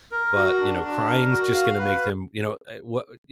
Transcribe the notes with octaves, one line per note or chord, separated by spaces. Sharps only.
A#4
F#4
D4
D4
A#4
F#4
F5
B4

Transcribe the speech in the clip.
but you know crying's just going to make them you know uh, what